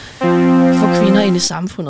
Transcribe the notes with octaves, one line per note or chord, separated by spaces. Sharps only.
F3 C4